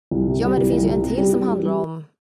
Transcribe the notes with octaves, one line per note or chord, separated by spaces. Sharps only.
C2
C3
G3
C2
C2
G3
C3
G3
G3
G3
G3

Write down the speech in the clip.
Ja, men det finns ju en till som handlar om